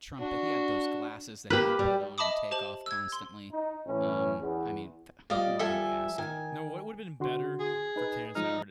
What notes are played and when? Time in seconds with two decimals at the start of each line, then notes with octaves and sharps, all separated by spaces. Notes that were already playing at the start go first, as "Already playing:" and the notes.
0.19 D4 F#4
1.50 A#3 G4 B4
1.79 G3
2.18 D#5 E5 A5 B5 D6 D#6
2.51 G4 C5 A5 E7 F#7
2.86 E6 G#6
3.12 C6
3.51 D#4
3.84 A2 E3 C#4
4.39 E2
5.30 G3 F4 D5 D#5 F5
5.59 F3 G3 A4 E5 G#5
6.18 D#3 G#5
7.20 D3 F#4 C6
7.60 G#4
7.96 D#4 B4
8.35 F3 G#3 D#4 F6